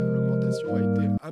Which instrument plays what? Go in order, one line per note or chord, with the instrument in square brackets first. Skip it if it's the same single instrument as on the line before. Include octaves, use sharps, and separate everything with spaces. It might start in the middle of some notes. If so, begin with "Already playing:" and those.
Already playing: [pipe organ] C3 F3 G#3 A#4
G#2 G3 A#3